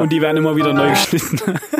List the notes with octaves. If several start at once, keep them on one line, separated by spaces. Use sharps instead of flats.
D4
A#4
D#3 D6
F3 A#3 G4 F6
G3 G#5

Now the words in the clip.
Und die werden immer wieder neu geschnitten.